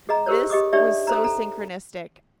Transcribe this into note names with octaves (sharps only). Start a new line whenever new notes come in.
G#4 D#5 A#5
G4 G#4 A#4 C5 C#5
G4 D#5 D6 D#6
D4 D#4 G4 C#5 D5 E5
A4 C5 A#5
A4 A#5